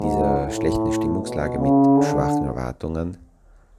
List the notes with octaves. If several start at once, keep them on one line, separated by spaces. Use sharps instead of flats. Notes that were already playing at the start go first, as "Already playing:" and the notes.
Already playing: G#2
A2
B2
C#3
D3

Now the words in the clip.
dieser schlechten Stimmungslage mit schwachen Erwartungen